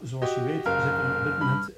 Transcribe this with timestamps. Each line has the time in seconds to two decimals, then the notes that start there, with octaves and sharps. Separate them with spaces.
0.22 F#4 G4 D#5
0.66 F#1 A#4 F5 F6
1.40 G2 B5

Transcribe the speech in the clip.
zoals je weet zitten we op dit moment